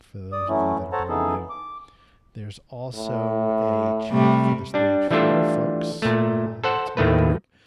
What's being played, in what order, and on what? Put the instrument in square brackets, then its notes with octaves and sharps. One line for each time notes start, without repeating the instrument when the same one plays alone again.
[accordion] D5 D#6
E3 F#3 A3 C#4 E4
A4 C5 C#5 F#5 A5 A#5
C#3 E3 B3 D#4 G#4 A4
D6
[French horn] A2
[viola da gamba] C3 G3 A3
[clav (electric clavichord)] G3 D4
E3 G3 A3 D4 F4 A4
A#2 A3
A4 C5 F#5
D#2 A2 D#3 A3 B4